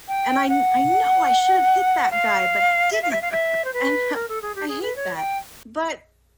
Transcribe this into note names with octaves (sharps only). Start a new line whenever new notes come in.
G5
F#5
F5
E5
F5
E5
F5
E5
C5
B4
A#4
A4
G#4
G4
G#4
B4
C#5
G5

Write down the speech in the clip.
And I, I know I should have hit that guy, but I didn't. and uh, I hate that. But